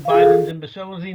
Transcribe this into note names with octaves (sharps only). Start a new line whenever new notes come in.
F4 G#4 A4 F5